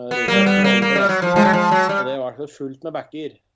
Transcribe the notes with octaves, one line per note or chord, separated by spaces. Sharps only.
B3
G3 A#3
B3
A#3
A#3
G3
F#3
F3
F3 G#3
F#3
F3
F#3
G3